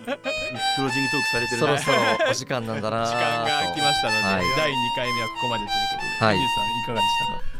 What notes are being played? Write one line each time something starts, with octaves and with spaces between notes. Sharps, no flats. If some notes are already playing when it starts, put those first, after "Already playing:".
D#5
G5
A5
C6
A5
G5
G5
A5
C6
A#5
C6
A#5
G5
A5
A#5
A#5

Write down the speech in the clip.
クロージングトークされてするそろそろお時間なんだな 時間が来ましたので、はい。第2回目はここまでということで、はい。メンディーさんいかがでしたか、